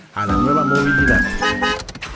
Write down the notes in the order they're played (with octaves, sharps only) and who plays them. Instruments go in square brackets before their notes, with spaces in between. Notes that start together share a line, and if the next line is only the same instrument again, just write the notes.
[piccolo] E6
[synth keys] G3 B3 D4 [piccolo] D#6
[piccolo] E6
F6
G6
G#6
A6
A#6